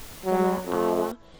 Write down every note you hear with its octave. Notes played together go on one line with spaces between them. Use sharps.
F#3
F2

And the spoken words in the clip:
llamada Aba,